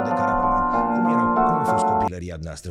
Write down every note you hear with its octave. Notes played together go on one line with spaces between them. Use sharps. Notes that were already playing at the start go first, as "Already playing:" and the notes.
Already playing: F#3 B3 D4 F4
F3
F3
A#2 F4
F3
A3 F#4
F#3 F4